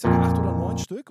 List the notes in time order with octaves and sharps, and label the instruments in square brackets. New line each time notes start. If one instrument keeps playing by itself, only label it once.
[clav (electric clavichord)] F2 A#2